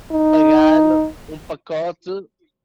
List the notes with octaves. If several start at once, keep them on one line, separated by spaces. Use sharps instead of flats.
D#4